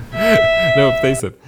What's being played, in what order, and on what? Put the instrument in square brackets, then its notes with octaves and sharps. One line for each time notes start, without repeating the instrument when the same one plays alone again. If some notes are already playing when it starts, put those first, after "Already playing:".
[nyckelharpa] E5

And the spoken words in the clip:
Nebo ptej se.